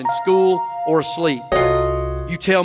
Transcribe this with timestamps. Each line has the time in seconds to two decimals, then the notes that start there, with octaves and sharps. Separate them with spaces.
0.05 F5 A#5
1.52 C2 F4 F#4 A4 C#5 D#5